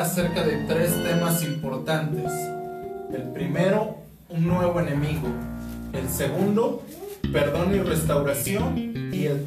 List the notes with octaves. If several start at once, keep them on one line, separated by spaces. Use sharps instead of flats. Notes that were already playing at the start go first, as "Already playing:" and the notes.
G#1 G#3 A3 A#5
F2 C5 F#6
A#3
D#4
F#4
F5
G4
D#4
F3
D5
B1 A2 F#3 G#3
A#1
D#1 A1 E2 D4
A#1 F3 A#3
D#2 A#2 D3 F3
B2 E3
C#2
F#2
E2
B1
D#2
G#1
A#2
B2
E2
A#3
C3
F#3